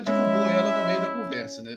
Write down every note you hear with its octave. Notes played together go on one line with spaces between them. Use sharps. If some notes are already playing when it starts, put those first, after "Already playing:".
G#3 C#4 E4 E5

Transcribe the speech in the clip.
derrubou ela no meio da conversa, né?